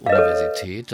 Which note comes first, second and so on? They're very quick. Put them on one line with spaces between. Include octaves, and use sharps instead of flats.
F5 D#5 B4 C#5 A4